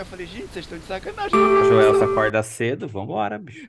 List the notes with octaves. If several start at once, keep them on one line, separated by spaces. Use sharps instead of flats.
A3 G4 D6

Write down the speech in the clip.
Eu falei, gente, vocês estão de sacanagem com a minha Joelson função. acorda cedo, vambora, bicho.